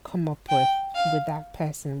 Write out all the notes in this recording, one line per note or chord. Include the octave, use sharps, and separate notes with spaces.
G5
F5